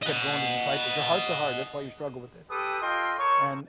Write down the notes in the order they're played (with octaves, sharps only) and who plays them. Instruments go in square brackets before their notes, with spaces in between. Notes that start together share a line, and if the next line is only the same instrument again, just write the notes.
[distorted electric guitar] D#5 F#5
[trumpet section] G4 A4 B4 G5 D#6
F4 A4 D#5 F5 G5 C6
A4 A#4 C#5 C#6